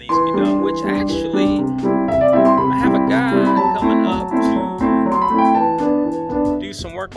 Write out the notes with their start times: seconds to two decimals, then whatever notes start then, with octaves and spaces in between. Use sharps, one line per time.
0.09 E3 C6
0.34 G3 D4
0.59 E3
0.84 G3 D4
1.08 E3
1.33 G3 D4
1.58 C3
1.83 G3 C4 E4
2.08 C3 E5
2.21 D5
2.33 G3 C4 E4 E5
2.45 C6
2.57 C3 B5
2.82 G3 C4 E4
3.07 C3
3.32 G3 C4 E4
3.46 B5
3.56 F#3 A5
3.82 A3 C4 E4
4.06 F#3
4.31 A3 C4 E4
4.56 F#3
4.80 A3 C4 E4
5.06 F#3
5.12 C6
5.22 B5
5.30 A3 C4 E4
5.38 G5
5.55 E3 A5
5.80 B3 D4
6.04 E3
6.29 B3 D4